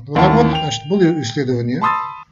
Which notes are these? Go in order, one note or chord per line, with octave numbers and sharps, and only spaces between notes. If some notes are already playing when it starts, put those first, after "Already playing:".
A1 D#2 E3 F#5 A5
G5 F7
A5 B5 C6 D#6 E6 A6